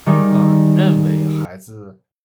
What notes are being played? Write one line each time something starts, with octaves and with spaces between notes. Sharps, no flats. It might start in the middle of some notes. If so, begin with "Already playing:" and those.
D#3 G3 G#3 D#4